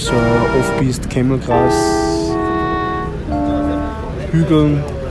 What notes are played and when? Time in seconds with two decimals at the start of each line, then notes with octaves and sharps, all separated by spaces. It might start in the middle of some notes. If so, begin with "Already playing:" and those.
0.05 E3 G3 A#4
1.51 E4 G4 G#4 A5
2.30 F#4
3.29 D2 A3 D4 F5